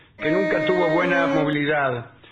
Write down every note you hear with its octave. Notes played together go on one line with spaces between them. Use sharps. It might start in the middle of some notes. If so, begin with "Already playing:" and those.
D#4
C#4